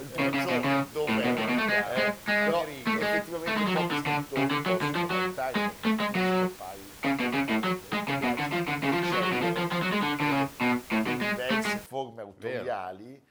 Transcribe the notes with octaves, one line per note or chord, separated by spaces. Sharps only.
C#3
C#3
B2
C#3
A2
B2
A2
B2
A3
G#3
G#3
G#3
A3
G#3
A3
G#3
F#3
F3
D3
D3
C#3
D3
F#3
D3
F3
F#3
G#3
A3
G#3
F#3
C#3
B2
C#3
A2
F#3
G#3
C#3
B2
D3
F3
D3
C#3
F3
F3
F#3
F#3
B2
F3
F3
F3
F#3
G#3
D3
D3
C#3
B2
A2
B2
G#3
A3
G#3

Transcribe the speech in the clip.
Il procione dov'è? Dove lo mettiamo? Eh, però effettivamente pochi scrittori possono vantare un eclettismo pari a quello di Oden, capace sì. di eccellere nelle più diverse forme autoriali Vero.